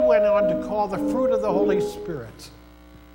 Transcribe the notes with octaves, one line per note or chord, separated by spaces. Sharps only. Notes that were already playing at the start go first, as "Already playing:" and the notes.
Already playing: D#5
C3 G3 B3 D#4
D3 G#3 D4 C5
D3 G#3 B3 D#4 G#4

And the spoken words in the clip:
went on to call the fruit of the Holy Spirit.